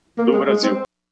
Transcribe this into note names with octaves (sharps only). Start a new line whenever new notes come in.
A#3
G#3
G#3
C4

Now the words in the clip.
do Brasil,